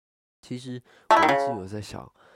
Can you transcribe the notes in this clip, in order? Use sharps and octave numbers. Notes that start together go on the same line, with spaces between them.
A3
E4
D#3
C#3